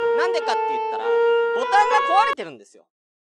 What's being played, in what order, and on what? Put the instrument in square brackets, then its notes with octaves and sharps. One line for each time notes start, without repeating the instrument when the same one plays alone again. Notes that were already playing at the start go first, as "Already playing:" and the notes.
Already playing: [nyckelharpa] A#4
A4
A#4
B4
C#5